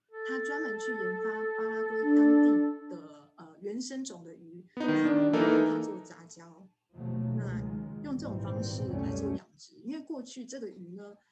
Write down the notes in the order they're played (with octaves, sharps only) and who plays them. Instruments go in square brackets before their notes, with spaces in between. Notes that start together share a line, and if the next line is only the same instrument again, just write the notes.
[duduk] A4
[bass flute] D4
[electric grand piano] B3 D#4
D#3
D4
E3 A#3 D#4 A4 A#4
[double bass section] D#2 B2 F3 F#3 A3
C#2 D#3 G#3
G#1 A#2 E3 G3 C4
C#2 F#2 B2 G3 A3 C#4